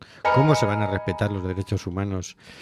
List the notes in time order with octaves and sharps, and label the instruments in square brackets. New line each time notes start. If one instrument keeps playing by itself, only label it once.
[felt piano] D#5 G#5 A#5 B5 F6 C#7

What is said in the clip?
¿cómo se van a respetar los derechos humanos